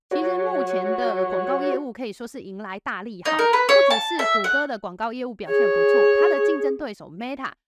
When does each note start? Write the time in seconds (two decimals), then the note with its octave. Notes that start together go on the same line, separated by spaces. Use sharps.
0.11 F#4 C#5
3.25 D#4
3.39 A#4
3.53 B4
3.69 C#5
3.90 A5
4.19 E5
4.44 F#5
5.47 G#4 C#5